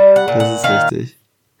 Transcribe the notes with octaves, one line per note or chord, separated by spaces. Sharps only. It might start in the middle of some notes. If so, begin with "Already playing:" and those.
Already playing: G3
F#5
A#2
F#5
D#3 F5